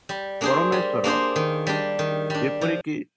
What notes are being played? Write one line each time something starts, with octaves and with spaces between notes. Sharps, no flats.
G3
A#3 D4 G#4 C5
G3
A#3 D4 G#4 C5
D#3
G3 D4
D#3
G3 D4
F3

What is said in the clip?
ପରମେଶ୍ୱର ଯେପରିକି